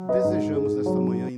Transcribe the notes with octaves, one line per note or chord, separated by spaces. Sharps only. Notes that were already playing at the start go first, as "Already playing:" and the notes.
Already playing: F#3
B4 D#5
G#2
G#2 G#4
F#3